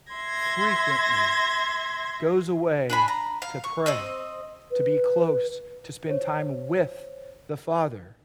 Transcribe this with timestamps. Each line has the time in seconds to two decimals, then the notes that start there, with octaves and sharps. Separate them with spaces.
0.12 E5 C6 G#6 A#6
2.90 D4 G#5 B5
3.08 A#5
3.42 F5
3.64 C#6
3.86 C4 D#5 E6
4.71 B4
6.07 C5 C#5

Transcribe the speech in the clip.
frequently goes away to pray, to be close to spend time with the Father.